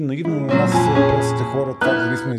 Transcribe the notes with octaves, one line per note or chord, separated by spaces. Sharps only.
G#3 E4
A#2 F#3 C4 C#4
F2 G#5
C#4 G#4
B3 E4 A#5 F6 F#6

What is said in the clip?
наивно, но нас простите хора, това дали сме